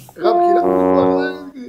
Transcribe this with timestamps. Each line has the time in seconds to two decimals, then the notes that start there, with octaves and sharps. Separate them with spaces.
0.23 F4
0.62 F#2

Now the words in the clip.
רב קהילה, ויכוח,